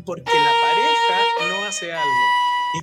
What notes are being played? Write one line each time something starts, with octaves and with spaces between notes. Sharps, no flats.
A#4
D#5
B5